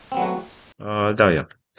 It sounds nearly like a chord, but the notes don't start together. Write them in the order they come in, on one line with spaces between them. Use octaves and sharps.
C4 B3 F#3 A3 F#4